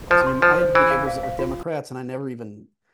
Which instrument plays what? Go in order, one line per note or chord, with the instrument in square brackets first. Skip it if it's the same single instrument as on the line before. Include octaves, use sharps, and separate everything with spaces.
[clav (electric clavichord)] F3 [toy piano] C5
[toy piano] C6
[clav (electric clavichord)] F3 [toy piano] C5
[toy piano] C5
[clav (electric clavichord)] E3 [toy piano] C5
[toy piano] F5
F5
F5
F4